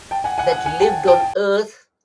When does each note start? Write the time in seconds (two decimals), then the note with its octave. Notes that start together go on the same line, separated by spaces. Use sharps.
0.11 G5 A5
0.24 F#5 G#5
0.38 F#5 G#5
0.52 F#5 G#5
0.66 F#5 G#5
0.80 G5 A5
1.08 G5 A5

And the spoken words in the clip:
that lived on earth